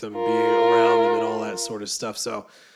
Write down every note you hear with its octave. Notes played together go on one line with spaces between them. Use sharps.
F4 A#4